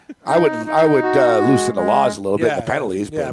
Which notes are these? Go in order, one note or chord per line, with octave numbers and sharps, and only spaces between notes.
D#4
D#4
F#4
G#3
G#3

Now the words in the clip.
I would I would uh, loosen the laws a little bit, Yeah, the penalties, yeah,